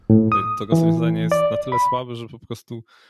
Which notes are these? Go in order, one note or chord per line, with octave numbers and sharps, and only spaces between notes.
A2
D#6
E3
D5
B5